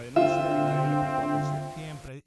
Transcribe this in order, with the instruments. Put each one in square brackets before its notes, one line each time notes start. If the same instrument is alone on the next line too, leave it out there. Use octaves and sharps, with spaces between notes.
[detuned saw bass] D3 [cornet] C4 [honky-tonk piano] F4 [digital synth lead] E5